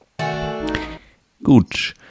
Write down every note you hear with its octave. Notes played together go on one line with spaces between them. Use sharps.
D#3 A3 D4 F#4 G#5
A1 D#4